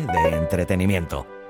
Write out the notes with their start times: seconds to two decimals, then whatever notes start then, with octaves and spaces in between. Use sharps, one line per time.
0.09 F#5
0.17 A#5
0.25 C#5
0.33 D5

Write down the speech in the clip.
de entretenimiento.